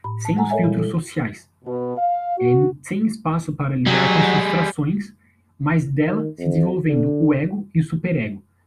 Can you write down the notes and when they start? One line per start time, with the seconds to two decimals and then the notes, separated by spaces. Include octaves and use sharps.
0.04 A2 B5
0.25 A5
0.37 G#3 A3 F#5 G#5 A#5
0.50 A4 A#4 C#5 D#5 E5 G#5
0.64 A#2 G3 E4
0.78 A4
1.65 B2
1.98 F5
2.38 F#4
3.86 F#3 G3 G#4
5.98 D#3
6.39 F2
6.89 D3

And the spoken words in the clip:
sem os filtros sociais, é, sem espaço para lidar com as frustrações, mas dela se desenvolvendo o ego e o superego.